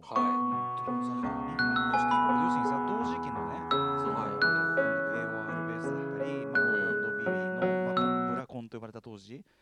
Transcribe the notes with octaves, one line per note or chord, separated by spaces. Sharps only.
B3 C#6
B2
B3
C#2
B2 F#6
E6
B3 G#5
B5
B3
G#4
E2
E2
C#3 E6
G#3
E3 F#6
C#4
E3
E3
C#3
C#4
G#3 F#6
G#3
F#3
F#3
B2 E6